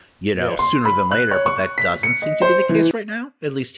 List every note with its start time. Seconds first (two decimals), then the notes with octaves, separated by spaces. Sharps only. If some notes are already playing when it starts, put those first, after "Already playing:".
0.59 C6
0.85 B5
1.11 F#6
1.31 C#5
1.46 C#6
1.78 B6
2.03 C#7
2.22 D#5
2.42 C5
2.69 E3